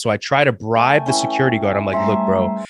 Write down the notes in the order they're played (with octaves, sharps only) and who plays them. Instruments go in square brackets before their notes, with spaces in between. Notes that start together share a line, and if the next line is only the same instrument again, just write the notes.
[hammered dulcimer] A3 G5 G#5
[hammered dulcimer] E3 C#4 [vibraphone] G5
[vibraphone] G3 A3 A#5 [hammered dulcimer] G#4 C5 E5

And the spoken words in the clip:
So I try to bribe the security guard. I'm like, look, bro,